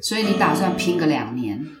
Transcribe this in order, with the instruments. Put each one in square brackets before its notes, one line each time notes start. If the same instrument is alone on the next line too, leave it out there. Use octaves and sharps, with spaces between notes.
[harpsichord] A1 E2 F#3 D#6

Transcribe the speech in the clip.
所以你打算拼个两年？